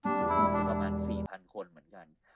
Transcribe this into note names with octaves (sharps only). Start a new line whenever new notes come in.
G3 D4
E2
E4
E1
D4